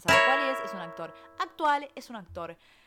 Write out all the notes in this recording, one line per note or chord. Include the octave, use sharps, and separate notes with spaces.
E4 A#4 C#5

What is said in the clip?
saber cuál es, es un actor actual, es un actor